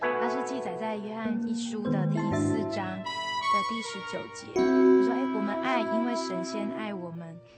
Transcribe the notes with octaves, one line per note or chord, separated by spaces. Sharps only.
A3 B3 F#4 B4 E5 G#5
A#3
D#3 G#3 B3 C5
E4 A5 C6
G#2 D4 F#4 E5 A6
E5
B5
C#6
A#4
C4 E4 F#4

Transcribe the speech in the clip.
它是记载在约翰一书的第四章的第十九节。他说：“哎，我们爱，因为神先爱我们。”